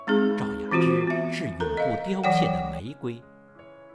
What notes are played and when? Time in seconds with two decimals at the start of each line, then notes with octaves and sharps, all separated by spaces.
0.07 G#3 C4 D#4 G#4
0.71 E3 C4 F4 F#4 C5
1.07 B3 E5
1.60 A4 A#4 A#5
1.77 D#5 F5
2.24 E3 F#3 C#5 D5 F#5 G5